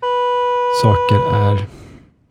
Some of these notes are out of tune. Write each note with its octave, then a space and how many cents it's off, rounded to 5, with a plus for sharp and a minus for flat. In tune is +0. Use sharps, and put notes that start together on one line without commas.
B4 -10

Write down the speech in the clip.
saker är,